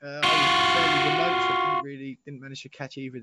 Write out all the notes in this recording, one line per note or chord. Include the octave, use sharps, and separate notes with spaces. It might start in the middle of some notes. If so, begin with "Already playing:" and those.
F4 F#4